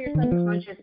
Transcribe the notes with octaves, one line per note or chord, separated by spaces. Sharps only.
D4
D#3
B3
F3